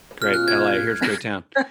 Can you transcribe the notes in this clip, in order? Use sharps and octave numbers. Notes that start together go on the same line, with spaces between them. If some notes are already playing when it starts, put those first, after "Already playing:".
B2 G#3 C#4 F4 F6
F#6
G#6